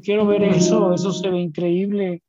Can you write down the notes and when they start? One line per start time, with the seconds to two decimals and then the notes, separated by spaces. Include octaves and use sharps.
0.20 G#3
0.31 D#4
0.41 F#3
0.51 F3
0.62 D#4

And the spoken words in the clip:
quiero ver eso, eso se ve increíble.